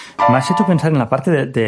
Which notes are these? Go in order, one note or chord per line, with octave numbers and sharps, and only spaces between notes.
D5 F5 A5 B5 D6